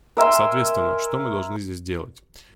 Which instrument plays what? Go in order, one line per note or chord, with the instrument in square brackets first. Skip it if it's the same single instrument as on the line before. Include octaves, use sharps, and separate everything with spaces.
[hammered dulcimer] A#4 E5 G#5 C6